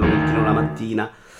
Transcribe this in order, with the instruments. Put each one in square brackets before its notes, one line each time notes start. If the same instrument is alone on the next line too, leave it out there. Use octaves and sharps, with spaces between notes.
[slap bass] D2 D#3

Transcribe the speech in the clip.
lo continuo la mattina.